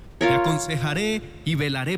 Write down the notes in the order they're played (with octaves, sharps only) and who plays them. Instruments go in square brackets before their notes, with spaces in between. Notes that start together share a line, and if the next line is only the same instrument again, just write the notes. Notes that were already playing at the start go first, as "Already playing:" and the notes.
[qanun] F4 A#4 C#5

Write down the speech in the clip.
Te aconsejaré y velaré